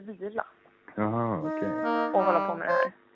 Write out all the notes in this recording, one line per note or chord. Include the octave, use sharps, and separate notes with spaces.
D#4
A#3
G3
C5 C#5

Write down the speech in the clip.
vila. Jaha, okej. Och hålla på med det här.